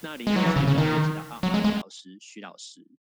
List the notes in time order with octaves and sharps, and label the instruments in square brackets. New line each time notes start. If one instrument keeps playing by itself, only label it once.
[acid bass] G#3
F#3
E3
C#3
C#3
D#3
F#3
G#3
G#3